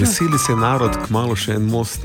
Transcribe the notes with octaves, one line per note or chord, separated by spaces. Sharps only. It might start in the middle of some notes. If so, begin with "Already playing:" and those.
Already playing: A#2 F3
D#6
D6
B5
D#6
D6
D3 F#3 D4 D#6